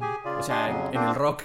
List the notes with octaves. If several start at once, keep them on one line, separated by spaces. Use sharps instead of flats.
G4 G#4 G#5
C#3 F4 D5
D4 G4 D#5 G#5 C6
F2 C#3 F#3
A#3 C4 D4 C5